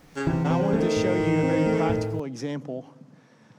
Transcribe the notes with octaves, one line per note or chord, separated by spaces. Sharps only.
C#3
C3 E3
C3
C4
C#3
A3
D#3
A2
E3
C4
A3
A2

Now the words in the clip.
and I wanted to show you a very practical example.